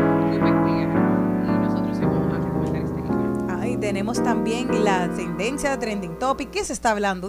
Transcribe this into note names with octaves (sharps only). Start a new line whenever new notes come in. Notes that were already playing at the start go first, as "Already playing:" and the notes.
Already playing: G#2 E3 G#3 C#4 E4
G#2 E3 G#3 C#4 E4
A2 F#3 B3 D4
A2 F#3 B3 D4
E2 C3 D#3 F#3
E2 C3 D#3 F#3
B2 G#3 C#4 F4
B2 G#3 C#4 F4
F3 A#3 D#4 G4 B4
F3 A#3 D#4 G4 B4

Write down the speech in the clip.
muy peculiar y nosotros hoy vamos a recomendar este libro. Ahí tenemos también la tendencia de Trending Topic. ¿Qué se está hablando?